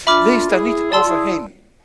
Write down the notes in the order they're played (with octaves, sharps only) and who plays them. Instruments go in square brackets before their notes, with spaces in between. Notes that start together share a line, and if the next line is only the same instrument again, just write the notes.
[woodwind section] D4 F4 [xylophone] E5 B5 D6 F6
[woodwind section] E4 G#4
[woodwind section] G#4 [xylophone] D5 A5 C6 E6
[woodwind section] F4
E4 G#4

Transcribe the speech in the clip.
Lees daar niet overheen.